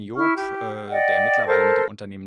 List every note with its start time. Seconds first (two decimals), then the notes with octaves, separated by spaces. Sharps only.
0.17 E4 C#6 F6
0.35 G4
0.90 D5 D#5 F#5 G5
1.47 A4 A#4 C5 A5